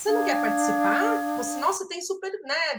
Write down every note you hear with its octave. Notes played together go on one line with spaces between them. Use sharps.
D4 F5 D#6 G#6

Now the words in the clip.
Você não quer participar? Você, nossa, tem super, né?